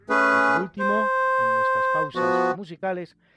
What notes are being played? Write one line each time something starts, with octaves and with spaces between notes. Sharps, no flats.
A3 C#4 G#4 B4
C5
F3 B3 F#4